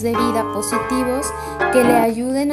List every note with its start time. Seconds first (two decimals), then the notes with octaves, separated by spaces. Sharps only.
0.14 D4 G#4 A#4 C6
0.72 A3 G#4 C5
1.60 G3 F4 G#5
1.84 D3 E3 G#3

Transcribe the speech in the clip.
de vida positivos que le ayuden